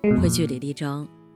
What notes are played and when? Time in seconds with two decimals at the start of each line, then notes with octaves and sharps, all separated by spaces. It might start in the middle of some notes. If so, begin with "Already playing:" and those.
0.04 G#3
0.11 B2
0.18 F2
0.24 A#2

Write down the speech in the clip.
会据理力争，